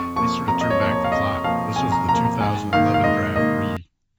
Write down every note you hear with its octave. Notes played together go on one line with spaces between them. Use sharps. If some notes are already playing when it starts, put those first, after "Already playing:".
Already playing: F2 C#6
F3 A#3 C#6
F2 A#5
D#5
C#5
F3 A#3
C#5
F5
F2 D#5
F3 A#3 F5
F2 G#5
A#5
F3 A#3 A#5
A#5
G#2 G#5
D#3 A#3 F5
F5
G#2 D#5
D#3 A#3 D#5